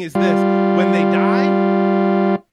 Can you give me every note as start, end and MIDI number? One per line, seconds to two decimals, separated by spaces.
0.15 2.36 55
0.15 2.36 65